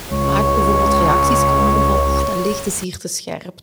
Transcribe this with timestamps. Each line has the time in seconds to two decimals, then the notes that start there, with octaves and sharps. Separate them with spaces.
0.11 C#2 C#5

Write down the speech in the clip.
vaak bijvoorbeeld reacties kwamen van oeh, dat licht is hier te scherp.